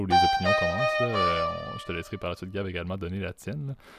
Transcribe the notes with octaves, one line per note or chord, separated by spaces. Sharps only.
G5
D#5
D#5
D5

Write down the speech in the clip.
où les opinions commencent. je te laisserai par la suite, Gab, également donner la tienne.